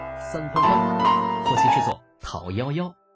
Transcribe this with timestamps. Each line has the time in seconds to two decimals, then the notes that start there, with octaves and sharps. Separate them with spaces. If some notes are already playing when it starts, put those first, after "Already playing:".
Already playing: C2
0.56 C6
0.63 A2 F#3 A#3 A5 B5
1.00 B5
1.05 A#5 C6
1.46 A#5
1.57 A5
1.68 G#5